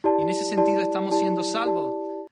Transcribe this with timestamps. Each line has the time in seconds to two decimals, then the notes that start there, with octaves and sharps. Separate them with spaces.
0.04 E4 G4 D5 A5
0.57 E4 G4 D5 A5
1.11 E4 G4 D5 A5
1.65 E4 G4 D5 A5